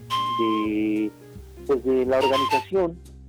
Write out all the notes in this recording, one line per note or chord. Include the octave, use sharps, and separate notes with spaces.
C6
A#5
C6
A5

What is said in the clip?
de, pues de la organización,